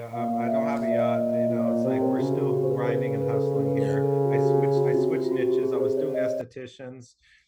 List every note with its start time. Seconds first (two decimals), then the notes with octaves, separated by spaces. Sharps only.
0.13 A#2 F5
0.47 E5
0.81 E5
0.91 D5
0.99 D#5
1.16 D#5
1.33 D#5
1.50 A#2 D#5
1.68 C#5
1.85 C3 C5
2.02 A#4
2.18 C#3 F#4
2.37 F#4
2.53 G4
2.63 C5
2.71 B4
2.88 A#4
3.11 B4
3.33 A4
3.56 C#3 B4
3.75 A4
3.80 A#4
4.02 A4
4.25 F#4
4.42 G4
4.59 G#4
4.77 F#4
4.93 C3 F4
5.17 F#4
5.24 F4
5.32 F#4
5.40 G4
5.52 G4
5.63 G#4
5.80 C5
5.97 C#5
6.14 D#5